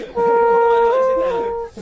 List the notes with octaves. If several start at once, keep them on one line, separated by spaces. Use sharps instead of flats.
A#4
C5
A#4